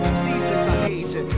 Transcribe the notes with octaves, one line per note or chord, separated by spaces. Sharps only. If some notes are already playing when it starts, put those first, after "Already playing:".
Already playing: F2 C#3 F3 F5
D#5
A#2 F3 G#3 C4 D#5